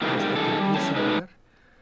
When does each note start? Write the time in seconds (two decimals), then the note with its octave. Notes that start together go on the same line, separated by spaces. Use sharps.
0.02 A#2 D#3 E3 G3 A3 A#3
0.17 G#2 D#3 G3
0.36 F#2 D#3 G#4 A4
0.59 G3
0.75 E3 C#4 C#5 G5 A5
0.96 G#3 A3 D#4 B4